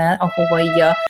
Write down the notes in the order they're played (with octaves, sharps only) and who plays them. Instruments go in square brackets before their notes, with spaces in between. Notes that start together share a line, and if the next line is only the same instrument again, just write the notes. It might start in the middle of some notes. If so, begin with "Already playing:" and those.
[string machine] E5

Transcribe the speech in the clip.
el, ahova így a